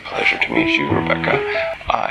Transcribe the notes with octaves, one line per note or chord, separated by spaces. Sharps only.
G5
E4
B5
E2
G#4
E5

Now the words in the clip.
pleasure to meet you, Rebecca. I